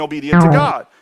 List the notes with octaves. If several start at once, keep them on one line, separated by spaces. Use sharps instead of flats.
F3
E3
D3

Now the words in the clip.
obedient to God.